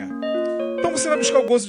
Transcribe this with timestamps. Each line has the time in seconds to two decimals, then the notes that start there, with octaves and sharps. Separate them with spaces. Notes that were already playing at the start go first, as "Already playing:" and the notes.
Already playing: C#4
0.10 A#3
0.22 D#5
0.34 F4
0.59 A#3 C#5
0.78 C5
0.84 C#4
0.96 C5
1.09 A#3
1.15 A#4
1.25 C#5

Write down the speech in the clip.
é. Então você vai buscar o gozo